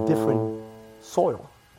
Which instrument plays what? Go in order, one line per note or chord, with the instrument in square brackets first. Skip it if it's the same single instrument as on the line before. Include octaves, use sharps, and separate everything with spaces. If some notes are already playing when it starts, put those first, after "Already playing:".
Already playing: [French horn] A2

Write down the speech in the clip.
different soil.